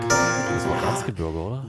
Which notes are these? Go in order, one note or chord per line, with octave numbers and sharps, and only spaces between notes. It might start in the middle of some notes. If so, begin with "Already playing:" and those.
Already playing: A#2
C4 A#4 D5
C4
A#2
G3
G3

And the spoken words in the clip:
Querdenker ihn das war so- Erzgebirge, oder?